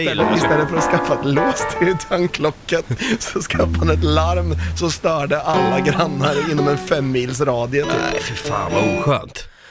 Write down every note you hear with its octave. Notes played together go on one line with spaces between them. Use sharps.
G#2 F3 A3 F4 F#4
C#4 E4 G#4 A#4 C5
B3 C#4 D4 F4 C5
A4 B4 C#5 D5 G5
A4 A#4 D5 A#5
A4
E2
F#3 C4
F#4
E2 C#5 B5
A4
D3
D3 F3 G3 D4 F4